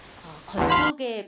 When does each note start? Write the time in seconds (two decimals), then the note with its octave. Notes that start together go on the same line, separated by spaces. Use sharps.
0.57 A1 E2 D3
0.69 F5 B5 C6